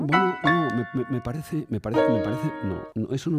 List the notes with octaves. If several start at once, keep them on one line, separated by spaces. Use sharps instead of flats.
F#5 B5 E6 F#6 B6 C#7
F5 C#6 A6
D#4 A#4 C#5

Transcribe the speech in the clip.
Eh, bueno, no, me, me, me, parece, me parece, me parece, no, no, eso no